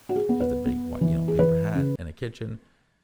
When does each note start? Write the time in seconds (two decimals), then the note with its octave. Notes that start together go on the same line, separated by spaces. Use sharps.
0.09 F#4
0.16 G#4
0.29 B3
0.40 B4
0.66 B3
1.01 E3
1.28 G#4
1.39 E3 B4
1.75 C#3